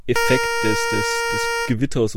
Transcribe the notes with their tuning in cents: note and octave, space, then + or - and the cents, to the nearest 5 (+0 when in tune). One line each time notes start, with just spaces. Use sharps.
A#4 +0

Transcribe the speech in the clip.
Effekt des, des, des Gewitters